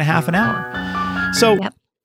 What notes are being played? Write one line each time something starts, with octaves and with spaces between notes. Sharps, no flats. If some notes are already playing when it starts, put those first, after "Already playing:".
B2
G#6
B2 D6 F#6
F#2 F#6 A6
D6 F#6
F#2
F6 G#6
D3 A6 C#7